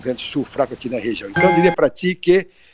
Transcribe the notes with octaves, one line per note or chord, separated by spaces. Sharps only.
F3 G#5 G6 C7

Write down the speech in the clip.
vento sul fraco aqui na região. Então, eu diria para ti que